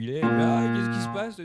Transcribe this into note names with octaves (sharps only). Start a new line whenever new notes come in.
A#2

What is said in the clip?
il est. Il va ah qu'est-ce qui se passe?